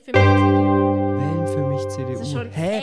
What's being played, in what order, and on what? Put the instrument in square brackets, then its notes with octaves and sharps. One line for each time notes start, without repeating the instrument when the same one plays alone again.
[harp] G2 [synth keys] G4 C5